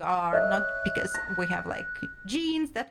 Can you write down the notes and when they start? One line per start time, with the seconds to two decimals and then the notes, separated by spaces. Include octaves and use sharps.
0.33 C#5 D#5 E5 F#6
1.15 A#6